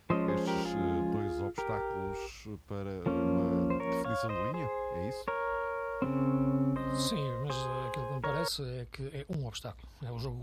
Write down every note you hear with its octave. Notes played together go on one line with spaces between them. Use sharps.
F3 G#3 C#4 C5 D#5
G#4 C5
G4 A#4
F4 G#4
G4 A#4
F3 A#3 C#4
C5
A#4 C#5
C#5 F5
C5 D#5
G#4 C5
A#4 C#5
C#3 G3 C4
C5 D#5
G#4 C5
A#4 C#5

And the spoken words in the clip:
estes eh, dois obstáculos para uma definição de linha? É isso? Sim, mas aquilo que me parece é que é um obstáculo, é o jogo com